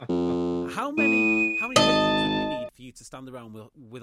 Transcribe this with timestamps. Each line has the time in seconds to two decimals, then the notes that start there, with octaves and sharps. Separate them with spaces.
0.09 F2
0.98 A2 D#7
1.76 G#1 D#5 A5